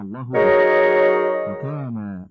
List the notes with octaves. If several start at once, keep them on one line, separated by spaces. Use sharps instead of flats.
F#3 D#4 G#4 A#4 C#5 D#5